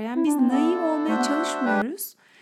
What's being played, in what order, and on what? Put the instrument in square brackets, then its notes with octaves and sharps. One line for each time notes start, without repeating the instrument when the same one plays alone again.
[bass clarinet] E4
D4
C4
[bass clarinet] B3 [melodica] E4 A4 D5
[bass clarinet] A3 [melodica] D4 F#4 C5 E5
[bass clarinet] B3
[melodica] G3 D4 G4 B4